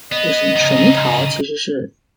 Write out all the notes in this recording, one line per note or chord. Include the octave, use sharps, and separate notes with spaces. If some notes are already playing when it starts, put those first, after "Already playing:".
B3 D#5
C#3 D#4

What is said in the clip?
就是水蜜桃其实是